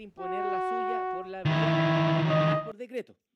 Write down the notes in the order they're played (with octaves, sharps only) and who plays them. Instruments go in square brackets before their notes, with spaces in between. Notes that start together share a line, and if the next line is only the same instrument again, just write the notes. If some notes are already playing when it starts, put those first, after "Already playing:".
[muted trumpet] F#4
[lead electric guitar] D#3 E3 [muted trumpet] E4
[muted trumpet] D#5